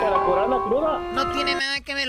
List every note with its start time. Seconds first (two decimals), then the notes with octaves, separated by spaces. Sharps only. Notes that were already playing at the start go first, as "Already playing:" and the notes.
Already playing: G4 G#5 B5 C6
0.15 C#6
0.24 C6
0.85 F4 D#6
1.17 E6
1.37 E6